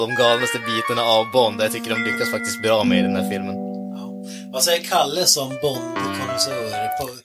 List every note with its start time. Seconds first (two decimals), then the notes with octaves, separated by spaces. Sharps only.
0.10 G#5
0.27 D4
0.40 A#4
0.64 D5
0.85 C#6
1.35 A#3
1.94 F6 B6 C7
2.83 G3 B3
5.51 D5
5.74 E4
5.96 G2
6.28 E5
6.51 D5
6.73 F#5